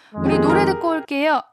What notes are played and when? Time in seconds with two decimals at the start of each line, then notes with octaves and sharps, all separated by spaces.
0.14 F2 D#3 G#3
0.26 G4
0.32 G#4
0.50 A#4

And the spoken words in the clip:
우리 노래 듣고 올게요.